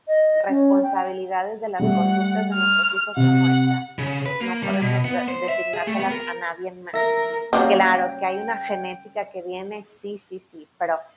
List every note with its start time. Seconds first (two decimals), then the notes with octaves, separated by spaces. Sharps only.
0.08 D#5
0.49 C#4
0.83 G5
1.79 G3 A3 F#5
2.53 F6
3.17 C3 F#5
3.99 C#3
4.26 B4
4.41 A#3
4.63 G3
4.82 B2
5.05 B3
5.28 C5
5.48 E5
5.73 G#4
5.87 A3
6.00 B3
6.12 A#4
6.94 A#4 E5 A#6
7.53 C#3 F#3 G3 A#3
7.96 G5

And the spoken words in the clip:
responsabilidades de las conductas de nuestros hijos son nuestras. No podemos designárselas a nadie más. Claro que hay una genética que viene, sí, sí, sí, pero